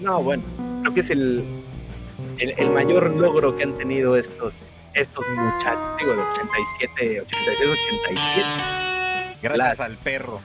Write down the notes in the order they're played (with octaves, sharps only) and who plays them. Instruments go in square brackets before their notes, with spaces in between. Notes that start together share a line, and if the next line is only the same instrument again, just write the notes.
[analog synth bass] F3
B1
B3
G#1
G1
C3
A#1
C3
[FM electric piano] B2 F#4 C#6 [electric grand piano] G#3 C#4 D4 [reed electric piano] A#4
[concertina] B4
F4
D#4
B4
G#4
C6
[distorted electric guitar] A#4
D3
F#4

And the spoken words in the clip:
No, bueno, creo que es el, el mayor logro que han tenido estos estos muchachos, digo, de 87, 86, 87. Gracias al perro.